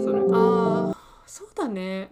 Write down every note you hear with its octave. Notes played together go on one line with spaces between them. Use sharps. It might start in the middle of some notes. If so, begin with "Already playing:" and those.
Already playing: C4 G4
G4
F#3 A4
G4
D#3 E5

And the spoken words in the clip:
それ。うん、あーそうだね。